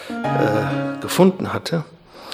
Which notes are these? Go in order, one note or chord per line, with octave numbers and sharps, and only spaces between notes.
A#3
C#3 D#5 G#5
D#4
C#3
C#4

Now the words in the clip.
äh, gefunden hatte.